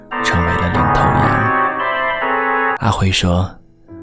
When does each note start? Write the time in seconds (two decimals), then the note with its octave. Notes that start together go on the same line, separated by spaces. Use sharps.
0.11 B3 A4 C5 D5 A#5
0.73 E2 A2 C#3 B3 D#4
1.22 C4 D#4 F#4 G4 C#5 D5
1.80 C5 D5 E5 A5 B5 C6
2.21 C4 G#4 A4 B4 C#5 A#5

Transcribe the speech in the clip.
成为了领头羊。阿辉说